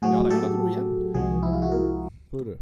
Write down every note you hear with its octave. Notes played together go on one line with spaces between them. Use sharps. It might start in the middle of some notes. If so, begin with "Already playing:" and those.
A2 F#3 F#4 G#4
G4 A4
C2 C3 F3 G#3 F#4 G#4
E4
F4
E4 F#4
G#4 A#4